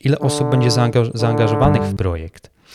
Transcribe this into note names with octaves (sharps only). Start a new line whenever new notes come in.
D3
D3
G2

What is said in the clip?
Ile osób będzie zaangażowanych w projekt?